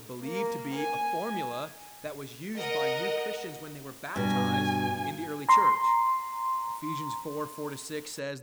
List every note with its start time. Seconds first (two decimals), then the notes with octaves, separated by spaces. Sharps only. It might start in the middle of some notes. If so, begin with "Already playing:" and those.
0.21 A#3
0.74 G#5
2.57 A#4 D#5 F#5
4.16 G2 B2 G#5
5.49 A#5 C6